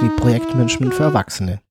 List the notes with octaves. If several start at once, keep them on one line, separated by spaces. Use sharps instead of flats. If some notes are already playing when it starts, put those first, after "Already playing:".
Already playing: D#4
E4
G#4
F#4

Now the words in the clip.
wie Projektmanagement für Erwachsene,